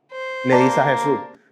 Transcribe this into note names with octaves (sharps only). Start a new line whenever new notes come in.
C5
A#3 D5 A5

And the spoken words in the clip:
le dice a Jesús,